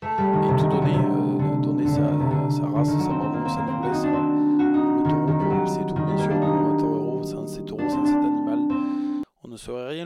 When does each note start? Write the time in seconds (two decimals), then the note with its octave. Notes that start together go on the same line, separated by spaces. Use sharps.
0.02 A3
0.18 G3
0.33 D#3
0.48 C3
0.59 D#3
0.71 F#3
0.82 D3
0.93 C3
1.39 D3
1.85 D3
1.96 D3
2.07 D#3
2.20 C3
2.31 D3
2.76 D3
2.88 D#3
2.99 F#3
3.10 C4
3.21 C4
3.33 A#3
3.45 C4
3.56 A#3
3.68 C4
3.83 F#4
3.92 D#4
4.03 D4
4.13 C4
4.59 F#4
4.74 D#4
5.05 D#3
5.28 D#3
5.40 G3
5.50 F#3
5.96 D#3
6.08 G3
6.19 A#3
6.30 D4
6.42 D#4
7.78 D4
7.92 C4
8.05 D4
8.70 C4